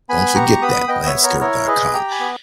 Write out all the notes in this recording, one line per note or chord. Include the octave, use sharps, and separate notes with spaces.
B3 G#5 B5
G4 A#5 C#6
B3 B5 D#6
B3 D#5 G5
C#5 E5
B3
A#4 C#5
E4 A#4 C#5
G#4 B4 D#5
G4 G5 A#5
G#5 B5
B3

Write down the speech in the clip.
Don't forget that, lancescurv.com.